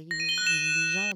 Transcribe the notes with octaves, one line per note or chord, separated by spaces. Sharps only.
A#6
D#7
G7
F#6
E7